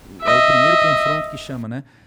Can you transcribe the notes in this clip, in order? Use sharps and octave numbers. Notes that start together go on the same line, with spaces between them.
D#5 E5